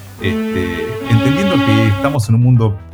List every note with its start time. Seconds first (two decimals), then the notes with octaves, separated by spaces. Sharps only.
0.24 A3
1.04 C#4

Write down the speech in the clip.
este, entendiendo que estamos en un mundo